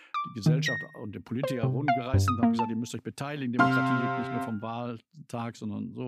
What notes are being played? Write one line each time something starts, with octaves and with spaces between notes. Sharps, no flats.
D6
D#3
A#6
C5
C3
F5
G2
D#6
A#3
A5
C3 F5 C6 F6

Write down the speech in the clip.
die Gesellschaft und die Politiker rumgereist sind und haben gesagt, ihr müsst euch beteiligen. Demokratie lebt nicht nur vom Wahltag, sondern so.